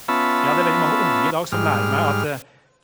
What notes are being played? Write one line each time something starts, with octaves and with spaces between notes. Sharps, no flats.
B3 C#4 F4 E5 A5 B5
G#2 G3 F6